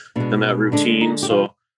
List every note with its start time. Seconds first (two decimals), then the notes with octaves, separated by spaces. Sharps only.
0.16 B2 G#3 D4
0.72 D3 G#3 D4
1.01 D#4
1.23 G4
1.29 C3 F3 F4